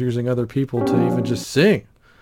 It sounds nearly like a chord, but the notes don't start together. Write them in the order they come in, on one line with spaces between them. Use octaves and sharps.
G4 C#4 B3 D4 F3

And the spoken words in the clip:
using other people to even just sing